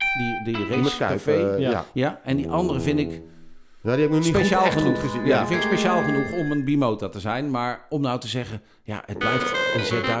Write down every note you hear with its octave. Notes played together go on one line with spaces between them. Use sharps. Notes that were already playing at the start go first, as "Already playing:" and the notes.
G5
E4
B3
E2
B4
G#3 A6
A3 G4 A#4 G#6 C7
B3
B3
C5
B4
F#3
C4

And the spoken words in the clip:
Die, die racecafé. Ja. ja. ja, en die andere vind ik Ja, die heb ik nog niet speciaal goed, echt genoeg. goed gezien. Ja, Ja, die vind ik speciaal genoeg om een bimota te zijn. Maar om nou te zeggen, ja, het blijft een